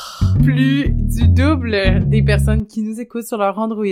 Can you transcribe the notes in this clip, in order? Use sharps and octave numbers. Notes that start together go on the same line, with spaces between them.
F#2
D3 B3
D#1
F2
F#1 F3
C#2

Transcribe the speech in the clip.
Plus du double des personnes qui nous écoutent sur leur Android.